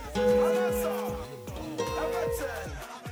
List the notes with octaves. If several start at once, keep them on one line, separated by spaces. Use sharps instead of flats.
G#3 B4
D#2
A#4 C5